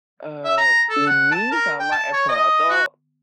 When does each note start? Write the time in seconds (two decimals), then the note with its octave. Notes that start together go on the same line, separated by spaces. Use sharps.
0.45 E5
0.58 A#5
0.90 A4
1.07 F#5
1.32 A5
1.52 A#4
1.80 G5
1.92 A5
2.13 C#5
2.29 D#5
2.70 F#4